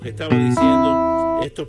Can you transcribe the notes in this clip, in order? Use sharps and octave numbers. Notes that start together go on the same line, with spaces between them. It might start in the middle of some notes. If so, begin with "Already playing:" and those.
G#2 D3
G#2 B2
E2 C4 E4